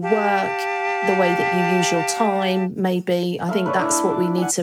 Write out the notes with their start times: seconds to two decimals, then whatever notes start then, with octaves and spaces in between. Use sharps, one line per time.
0.03 G4 F5 A5
3.49 A3 B4 E5 F5
3.66 B4 C#5 D5
3.79 D4 E4
3.92 A5
4.10 D6
4.38 F#5 G#5